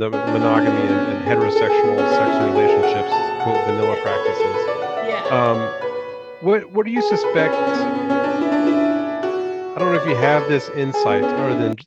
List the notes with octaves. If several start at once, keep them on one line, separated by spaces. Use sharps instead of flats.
C#4
D4
C#4
D4
C#4
B3
C#4
G#4
A4
A4
G#4
B3
C#4
C#4
E4
F#4
G#4
A4
F#5
A5
F#5
A4
A4
A4
A4
C#5
B4
A4
A4
B4
D5
F#5
E5
D5
C#5
C#5
B4
G#4
A4
B4
C#4
C#4
C#4
B3
C#4
B3
C#4
D4
E4
D4
E4
F#4
C#5
D5
B4
A4
G#4
B3
C#4
D4
E4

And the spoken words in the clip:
the, the monogamy and, and, heterosexual sex and relationships, quote vanilla yeah. practices. Yeah. Um, what what do you suspect? I don't know if you have this insight other than